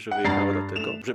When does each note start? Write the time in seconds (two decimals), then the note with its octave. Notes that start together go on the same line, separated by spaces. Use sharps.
0.11 F#5
0.25 G2 A#5 A6 C7
0.76 A3 E7 F7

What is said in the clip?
że wyjechała dlatego, że